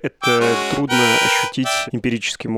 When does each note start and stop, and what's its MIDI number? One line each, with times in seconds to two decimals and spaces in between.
0.23 0.35 79
0.23 0.35 86
0.23 0.35 88
0.40 0.77 56
0.40 0.77 61
0.40 0.77 66
0.90 1.45 70
0.90 1.45 71
0.90 1.45 79
1.65 1.82 74
1.65 1.82 76
1.65 1.82 79